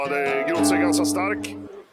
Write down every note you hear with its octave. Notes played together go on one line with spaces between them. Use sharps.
F3 F4
B3 E4 A4
G2 G#3 D4 A4 E5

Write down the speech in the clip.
Hade grott sig ganska stark.